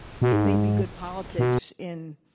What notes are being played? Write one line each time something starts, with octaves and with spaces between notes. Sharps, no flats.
B2
G#2
G2
G#2
B2